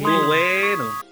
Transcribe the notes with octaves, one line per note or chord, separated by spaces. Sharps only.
C6 D#6 G#6 B6
C#6